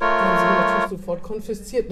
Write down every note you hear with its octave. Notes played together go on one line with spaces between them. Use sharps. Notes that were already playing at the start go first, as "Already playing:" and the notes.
A3 F4 A#4 C#5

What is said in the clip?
Die haben sie mir natürlich sofort konfisziert.